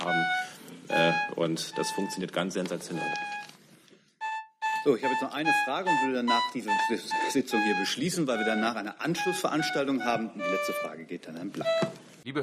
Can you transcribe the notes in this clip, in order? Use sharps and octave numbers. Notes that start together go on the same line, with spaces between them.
F#5
G#5
A5
G#5
A5
A5
A5
G#5
A5
B5
A5
A5
G#5
F#5
G#5
F#5
F#5
D5
E5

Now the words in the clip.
haben. Äh, und das funktioniert ganz sensationell. So, ich habe jetzt noch eine Frage und würde danach diese Sitzung hier beschließen, weil wir danach eine Anschlussveranstaltung haben. Und die letzte Frage geht dann an Blank. Liebe